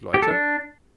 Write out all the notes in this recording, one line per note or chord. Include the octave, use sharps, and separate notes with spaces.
G4
A4
D4